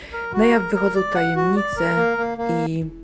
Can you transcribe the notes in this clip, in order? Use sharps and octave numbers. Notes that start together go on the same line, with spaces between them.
A#4
F#4
A#4
A#4
D5
F#5
F#4
D5
A#4
A#3
A#3
A#3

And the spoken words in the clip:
Na jaw wychodzą tajemnice i